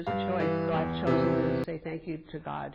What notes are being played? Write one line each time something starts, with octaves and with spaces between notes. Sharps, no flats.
G2 F5
E3
E2
C3 E3